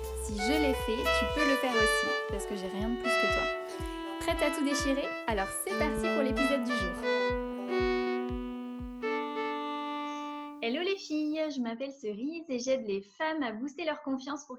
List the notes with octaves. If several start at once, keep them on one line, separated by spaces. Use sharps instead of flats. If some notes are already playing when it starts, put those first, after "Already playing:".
Already playing: A4
A4 F#5
B4
E5
D5
A4 D5
A4
F#4
E5
E4
E5
D5
E5
D5
A3 D5
E5
B3 E5
D5
B4
F#4
D4 A4
A4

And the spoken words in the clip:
Si je l'ai fait, tu peux le faire aussi, parce que j'ai rien de plus que toi. Prête à tout déchirer? Alors c'est parti pour l'épisode du jour. Hello les filles, je m'appelle Cerise et j'aide les femmes à booster leur confiance pour